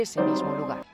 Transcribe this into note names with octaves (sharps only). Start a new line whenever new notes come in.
F#3 G3 C4 D#4 C5 D5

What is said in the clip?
ese mismo lugar.